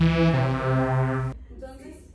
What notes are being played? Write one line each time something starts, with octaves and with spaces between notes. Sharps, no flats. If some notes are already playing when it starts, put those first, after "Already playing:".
Already playing: E3
C3